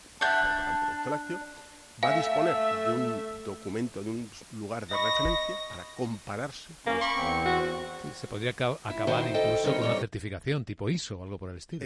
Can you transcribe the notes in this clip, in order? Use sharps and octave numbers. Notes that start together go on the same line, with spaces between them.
D4 E5 F#5 A5 G6
A5
A3 E5 F5 G#5
D#5 B5 C#6 A#6
A#3 C#4
B5 C#6 D6
E2 C4
F#4
E4
D#3 D#4 E4 F#4 C5
A4 D#5 G5
G2 D#3 C4 C#4 C#5
G#2 G3 C#5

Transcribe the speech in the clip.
para un producto lácteo, va a disponer de un documento, de un lugar de referencia para compararse con ese producto virtual. Sí, se podría acabar incluso con una certificación tipo ISO o algo por el estilo.